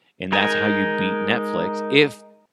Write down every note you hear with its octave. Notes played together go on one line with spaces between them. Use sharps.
G#3 D#4 A#4 G#5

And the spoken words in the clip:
and that's how you beat Netflix if